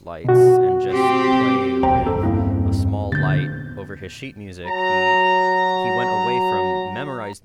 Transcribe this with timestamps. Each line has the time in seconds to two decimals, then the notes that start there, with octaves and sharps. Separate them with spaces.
0.25 B2 F#4
0.90 C4 G4
1.83 E1 A#1 B2 C5 G5 A#5
2.06 E2 G2 C4 A4
2.23 A#3 E4
3.12 A#2 D3 B3 G6 A6
4.67 F#3 A#5